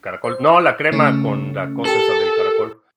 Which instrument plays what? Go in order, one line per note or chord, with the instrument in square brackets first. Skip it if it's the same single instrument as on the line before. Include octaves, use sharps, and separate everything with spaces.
[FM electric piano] C5
C#3 A3 C#4
[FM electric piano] G4 A#4 [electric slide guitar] A4